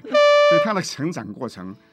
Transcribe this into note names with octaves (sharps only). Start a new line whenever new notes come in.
D5